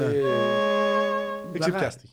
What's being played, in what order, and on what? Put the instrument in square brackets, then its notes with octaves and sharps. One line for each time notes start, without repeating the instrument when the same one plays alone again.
[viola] G#3 C#5